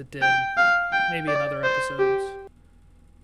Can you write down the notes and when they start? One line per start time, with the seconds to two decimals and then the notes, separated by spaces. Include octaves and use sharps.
0.22 G5
0.57 F5
0.93 G5
1.28 D5
1.64 C5
1.99 G4